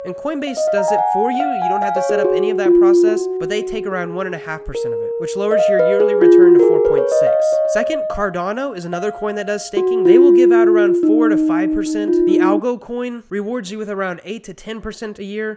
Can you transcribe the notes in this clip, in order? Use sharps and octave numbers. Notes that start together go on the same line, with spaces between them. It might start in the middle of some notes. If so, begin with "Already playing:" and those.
Already playing: C#5
F5
D#5
F5
A#5
G#5
F#5
F#5
F5
G#5
F5
C#5
G#4
F#4
F4
F#4
G#4
A#4
D#5
F5
B4
G#4
F4
F#4
A#4
G#4
B4
C#5
D#5
F5
D#5
C#5
D#5
F5
F5
F#4
F4
D#4
D#4
F4
D#4